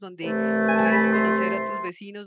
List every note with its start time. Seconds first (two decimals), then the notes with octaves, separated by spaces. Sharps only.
0.22 C2 C3 E3 A3
0.67 G#5
0.74 A5
0.82 G#5
0.90 B5
1.13 C6